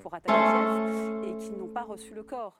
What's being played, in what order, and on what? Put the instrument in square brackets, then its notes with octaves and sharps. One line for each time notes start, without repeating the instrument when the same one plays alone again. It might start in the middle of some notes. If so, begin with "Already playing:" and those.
[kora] A3 C#4 A4 C5